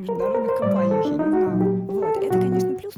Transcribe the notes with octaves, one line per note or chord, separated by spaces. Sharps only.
A#4
C5
A#4
C5
A2 G3 D5
C5
A4
D4
D#4
F#4
A#2 F#3 D#4
G4
G4
A4
G4
A#2 F#3 F#4
F#4